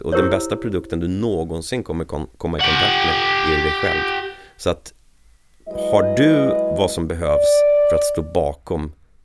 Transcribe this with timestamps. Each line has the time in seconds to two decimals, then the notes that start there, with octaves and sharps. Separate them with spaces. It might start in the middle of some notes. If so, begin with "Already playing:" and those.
0.12 E4 G4 A#4 C5 C#5
2.61 G4 F#5
5.68 F#3 G#3 E4 B4 D#5
7.23 D5